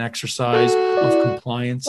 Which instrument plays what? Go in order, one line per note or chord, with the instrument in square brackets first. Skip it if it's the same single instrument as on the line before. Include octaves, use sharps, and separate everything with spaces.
[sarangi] F#4 [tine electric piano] A4
[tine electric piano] E4 D5